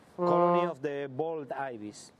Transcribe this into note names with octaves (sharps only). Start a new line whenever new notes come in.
F3